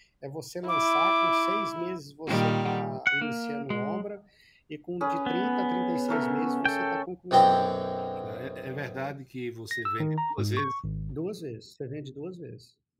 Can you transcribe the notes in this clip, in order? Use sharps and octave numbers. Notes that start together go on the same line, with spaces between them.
E4 D6
A#2 D#3 G3
F#5
A#3
G#3
C#4 G#4 B4
B3
C#3 A3 A#4
A4 G5 C#6
B1 F#2 C4 G5 A#5
A#6
E6
D#3
A#5
G#2
C#6
G#1